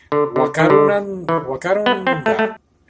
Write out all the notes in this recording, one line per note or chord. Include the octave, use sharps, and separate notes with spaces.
D3
D3
D#3
D3
E3
B3
C4
A3
A3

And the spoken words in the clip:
wakarunan, wakarunda,